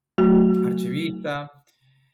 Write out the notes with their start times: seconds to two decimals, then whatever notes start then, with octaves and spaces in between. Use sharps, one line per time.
0.18 F#3 A3 F#4